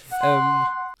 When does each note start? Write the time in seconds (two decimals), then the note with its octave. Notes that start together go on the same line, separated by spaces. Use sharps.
0.12 F#5
0.17 F#6
0.22 C6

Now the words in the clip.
Ähm,